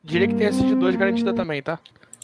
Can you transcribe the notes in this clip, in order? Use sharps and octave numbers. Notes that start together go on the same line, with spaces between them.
G2 A#3
C4
A#3